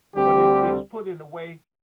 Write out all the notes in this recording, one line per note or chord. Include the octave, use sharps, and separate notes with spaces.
D2 D3 G3 C4 G4